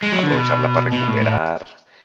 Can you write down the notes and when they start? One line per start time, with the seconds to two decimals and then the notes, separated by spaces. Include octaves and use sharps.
0.03 G#3
0.12 F#3
0.23 D3
0.32 B2
0.92 B2
1.07 A2
1.21 A2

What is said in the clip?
Aprovecharla para recuperar,